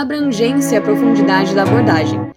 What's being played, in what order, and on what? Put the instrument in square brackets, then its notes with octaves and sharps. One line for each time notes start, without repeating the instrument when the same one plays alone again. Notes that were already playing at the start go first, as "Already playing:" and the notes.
[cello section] E3 C#4
[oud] G#2 B2 D#4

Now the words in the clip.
abrangência e a profundidade da abordagem,